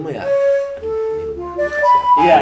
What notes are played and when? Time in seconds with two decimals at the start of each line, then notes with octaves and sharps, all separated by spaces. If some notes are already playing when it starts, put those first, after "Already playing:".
0.22 C#5
0.80 A4
1.37 F4
1.58 D5
1.83 B5
2.17 G#5